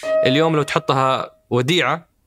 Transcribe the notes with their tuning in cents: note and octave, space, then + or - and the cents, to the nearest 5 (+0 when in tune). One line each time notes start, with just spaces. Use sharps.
D#5 +25